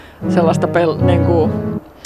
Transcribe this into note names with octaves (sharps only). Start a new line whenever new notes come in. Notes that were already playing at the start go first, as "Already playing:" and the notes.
G#2 E3 F#3
D#3
F#2 B2 B3 C#4
G#2 E3 G#3 A3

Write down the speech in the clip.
sellaista pel, niin kuin